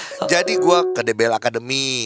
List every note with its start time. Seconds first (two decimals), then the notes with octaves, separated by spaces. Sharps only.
0.11 C#5
0.23 D#5
0.35 C5
0.46 F#4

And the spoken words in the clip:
Jadi gue ke DBL Academy.